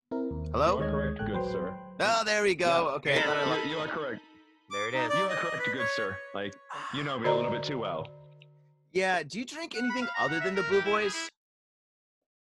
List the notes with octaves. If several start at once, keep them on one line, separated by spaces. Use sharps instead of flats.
C4 E4 A#4
D#2
D2 D#3 G#3 C#5 D#5 G#6
A1 G#3 A4 G5 F#6
F#3 B4 C5 G5 C6
D#4 A4 A#4 A5 B5
D6
D#4
D5
D#5
B4
C#5
D3 F#4 A#4 D5 D#5 A#5
F#5
B5
F5
A#5
F#5
E5
A#4
G4
E4
G#4
E4